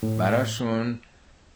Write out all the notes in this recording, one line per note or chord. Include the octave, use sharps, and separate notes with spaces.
A2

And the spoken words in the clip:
براشون